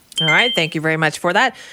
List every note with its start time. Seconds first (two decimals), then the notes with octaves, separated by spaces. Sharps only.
0.18 G7
0.28 C7
0.39 G7